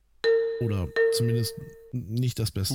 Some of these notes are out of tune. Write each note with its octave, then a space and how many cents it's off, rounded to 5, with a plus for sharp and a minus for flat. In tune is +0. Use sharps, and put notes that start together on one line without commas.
A#4 -35
A#4 -40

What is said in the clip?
Oder zumindest nicht das Beste.